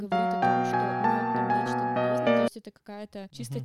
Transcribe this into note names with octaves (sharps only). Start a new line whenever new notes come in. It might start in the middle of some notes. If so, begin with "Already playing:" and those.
F#3 F5
B2 G5
B2 G#5
A#3 A5
B2
G#5
B2
B2 D#5
A#3 D5